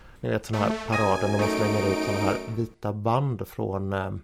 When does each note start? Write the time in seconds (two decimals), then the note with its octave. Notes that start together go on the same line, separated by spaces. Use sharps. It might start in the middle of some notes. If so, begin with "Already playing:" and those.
0.53 A3
0.92 F#2 G#5 D#6 A#6 D#7
1.39 A3 D#4 D7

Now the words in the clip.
Ni vet sådana här parader när man slänger ut sådana här vita band från eh,